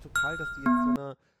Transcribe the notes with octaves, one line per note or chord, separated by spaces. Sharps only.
F6
B3